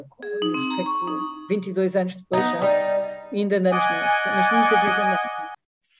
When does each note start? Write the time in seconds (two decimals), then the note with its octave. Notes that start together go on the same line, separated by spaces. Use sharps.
0.23 G#4
0.42 D#4
0.54 C4
0.71 A#5
0.86 C#6
1.08 D#4
2.33 B3 D#4
2.62 G3 D#4
3.72 D5 D#5 F#5 G#5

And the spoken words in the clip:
no século 22 anos depois já, ainda andamos nessa, mas muitas vezes andamos, é?